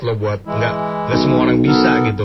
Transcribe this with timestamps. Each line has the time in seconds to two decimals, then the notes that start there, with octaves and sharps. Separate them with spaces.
0.46 E3 G#3 E4
1.13 B1
1.67 B3 A4 A#4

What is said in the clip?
loh buat nggak nggak semua orang bisa gitu